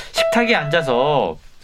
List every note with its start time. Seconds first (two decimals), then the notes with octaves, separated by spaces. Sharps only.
0.18 E5